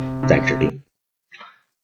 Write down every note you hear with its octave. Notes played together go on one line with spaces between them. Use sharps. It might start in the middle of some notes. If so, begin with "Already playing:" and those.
Already playing: C3
C3